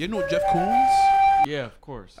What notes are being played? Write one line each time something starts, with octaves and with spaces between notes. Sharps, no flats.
C#5
D5
G5
F#5
G5